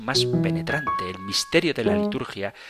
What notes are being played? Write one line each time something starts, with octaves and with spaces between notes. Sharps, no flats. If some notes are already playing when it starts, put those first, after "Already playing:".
B2
E3
G#6
C#6
G#3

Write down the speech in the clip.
más penetrante, el misterio de la liturgia